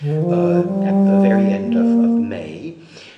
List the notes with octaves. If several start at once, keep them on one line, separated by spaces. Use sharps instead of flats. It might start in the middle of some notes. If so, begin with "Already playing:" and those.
D3
D#3
F3
G3
A#3